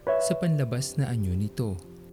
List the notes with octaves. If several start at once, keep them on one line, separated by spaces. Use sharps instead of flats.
B4 C#5 E5